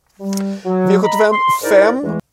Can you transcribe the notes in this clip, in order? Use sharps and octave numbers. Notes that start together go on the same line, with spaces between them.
G3
F#3
D#5 A#5 B5
C6
G#2 D#4 E4 A#4 D5
E2 E3 G#3 A3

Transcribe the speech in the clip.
V75 5.